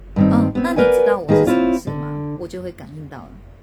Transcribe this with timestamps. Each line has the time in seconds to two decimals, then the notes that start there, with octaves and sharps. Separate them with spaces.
0.16 G2 D#3 C4
0.55 B3 C4
0.76 A#4 B4 D5 F#5 G#5
1.29 D#3 A#3 G#4 A#4 B4
1.46 C4 E4 F4 C#5
1.87 D3